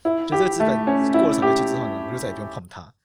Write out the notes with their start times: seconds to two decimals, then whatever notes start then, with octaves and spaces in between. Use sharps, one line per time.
0.05 E4
0.32 G4
0.60 A3
0.87 C#4
1.14 E4
1.42 G4